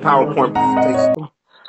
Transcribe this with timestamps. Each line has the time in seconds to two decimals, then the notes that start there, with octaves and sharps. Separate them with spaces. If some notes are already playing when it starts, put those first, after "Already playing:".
Already playing: D#3 G#3 D#4 G#4 C#5
0.55 A#2 G#3 C4 F#5 A#5
0.76 D#5 F#5
0.94 C#5
0.99 D#5